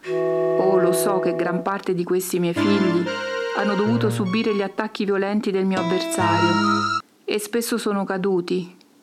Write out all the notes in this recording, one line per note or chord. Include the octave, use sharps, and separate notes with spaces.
E3 F#4
G#2 D4 E4 C6 F6 A6
A#4 C5 A#5 F6 F#6
A#2
C#6
E4
G#2 A#5 E6 F6
D#6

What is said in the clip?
Oh, lo so che gran parte di questi miei figli hanno dovuto subire gli attacchi violenti del mio avversario e spesso sono caduti